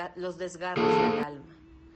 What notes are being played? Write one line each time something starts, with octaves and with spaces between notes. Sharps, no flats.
A#3 F4 G#4 A4